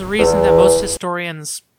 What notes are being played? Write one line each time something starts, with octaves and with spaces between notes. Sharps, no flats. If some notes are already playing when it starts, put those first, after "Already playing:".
E2